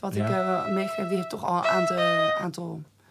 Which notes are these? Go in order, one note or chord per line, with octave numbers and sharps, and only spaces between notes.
E5
E5
D#5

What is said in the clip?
Wat Ja. ik meegekregen Die heeft toch al een aantal, aantal